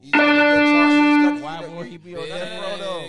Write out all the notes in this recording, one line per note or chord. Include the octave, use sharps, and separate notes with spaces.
D4 D5